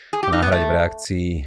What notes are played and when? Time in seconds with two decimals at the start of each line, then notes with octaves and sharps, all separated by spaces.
0.13 G#4
0.23 G4
0.33 D#4
0.42 B3
0.52 A3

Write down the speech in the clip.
náhrať v reakcii